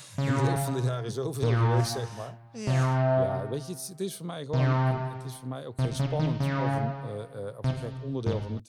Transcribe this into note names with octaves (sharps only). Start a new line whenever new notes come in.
C#3
A#2
C3
C3
C3
C#3
D#3
C#3
C3
G#2